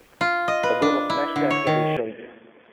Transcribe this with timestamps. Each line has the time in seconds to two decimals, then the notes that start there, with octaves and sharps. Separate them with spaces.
0.21 F4
0.48 D#5
0.63 B4
0.82 D4
1.10 E4
1.36 D3
1.50 C#5
1.67 D#3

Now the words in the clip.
a gonosz mesterkedéseit,